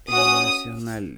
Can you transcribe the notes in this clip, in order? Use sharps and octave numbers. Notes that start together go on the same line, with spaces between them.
C#4 F#4 D#6